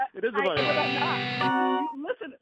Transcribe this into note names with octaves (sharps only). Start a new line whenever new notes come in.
C2 B3 G4
C4 F#4 D5 F#5 A#5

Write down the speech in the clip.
it is a funny I, line. But I'm not. You listen,